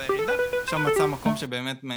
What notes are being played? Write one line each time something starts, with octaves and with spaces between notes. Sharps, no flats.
G4
A4
B4
B4
B4
C5
B4
A4
G4
A3